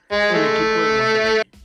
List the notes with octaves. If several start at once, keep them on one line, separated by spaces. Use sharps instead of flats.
G#3
A3